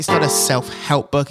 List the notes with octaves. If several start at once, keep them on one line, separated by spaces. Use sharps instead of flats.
G3 A#3 F4 G4 A4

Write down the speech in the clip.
It's not a self help book.